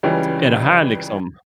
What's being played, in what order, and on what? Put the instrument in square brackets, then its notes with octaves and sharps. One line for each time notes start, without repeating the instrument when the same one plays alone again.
[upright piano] C#2 C#3 E3 G3 C#4